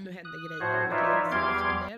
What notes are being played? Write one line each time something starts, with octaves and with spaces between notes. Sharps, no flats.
D#6 F#6
A2 F#4 C5 C#5
D#4 F4 B4 C#5 D5 E5
E2 G3 C6 D6 F6 G#6